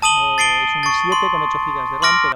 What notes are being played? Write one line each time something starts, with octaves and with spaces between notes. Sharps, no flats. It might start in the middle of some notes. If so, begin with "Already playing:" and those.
A5 D#6 D#7 F#7 G7
A6 C7 D7 G7
C#6 A6
C6
C6 D6 F6 A#6 D7